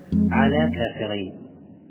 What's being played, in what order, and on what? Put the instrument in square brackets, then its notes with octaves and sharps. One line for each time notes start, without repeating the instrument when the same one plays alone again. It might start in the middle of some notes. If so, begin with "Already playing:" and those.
[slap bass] F2 [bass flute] G#3
[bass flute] A3
A#3